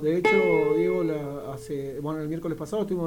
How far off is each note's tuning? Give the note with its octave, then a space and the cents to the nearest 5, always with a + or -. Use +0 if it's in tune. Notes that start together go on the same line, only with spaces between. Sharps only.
A4 -30